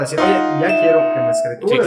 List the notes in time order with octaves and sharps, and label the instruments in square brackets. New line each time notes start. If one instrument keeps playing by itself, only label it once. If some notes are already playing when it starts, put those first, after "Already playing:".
[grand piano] D#4 F4 F#5
[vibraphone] E5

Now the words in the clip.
decir oye ya quiero que me escritures